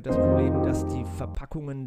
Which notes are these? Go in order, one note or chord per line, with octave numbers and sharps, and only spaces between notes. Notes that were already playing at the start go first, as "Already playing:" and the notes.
F1 F2 D#3 G3 C5 D#5
F4
D#4 G4
D#4 G4